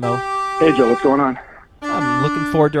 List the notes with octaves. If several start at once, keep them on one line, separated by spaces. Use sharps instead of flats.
G4
D4
D4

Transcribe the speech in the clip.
Mo? Hey Joe, what's going on? I'm looking forward to